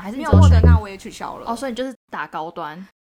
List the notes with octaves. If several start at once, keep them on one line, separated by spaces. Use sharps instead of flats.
F#2
E2
E2